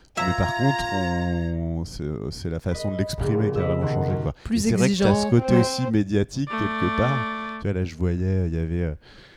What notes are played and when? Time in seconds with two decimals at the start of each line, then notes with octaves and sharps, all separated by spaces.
0.17 F4 E5 A#5 G#6
2.71 B4 D#5
3.18 F1 A#1 C#3
3.55 B4 D#5 E6
3.81 B2 D#3 F#5 C6
4.08 F#2
4.99 C#5
5.39 C4 C5
6.48 A3 D5